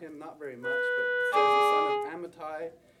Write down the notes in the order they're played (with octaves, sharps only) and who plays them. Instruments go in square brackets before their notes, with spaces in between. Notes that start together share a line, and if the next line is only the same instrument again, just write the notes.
[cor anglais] B4
[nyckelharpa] G#4 [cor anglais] D5